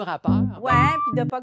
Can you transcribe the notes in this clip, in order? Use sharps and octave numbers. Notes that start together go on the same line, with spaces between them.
G#1 G#2 G3 B3
F2 C3 D#3 B3 D4 D6
C3 D#3 B3 D4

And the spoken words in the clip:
rappeur? Ben, Ouais, puis de pas